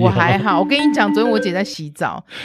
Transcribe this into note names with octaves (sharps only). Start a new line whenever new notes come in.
F#4
D4
D4
D4
C5
B4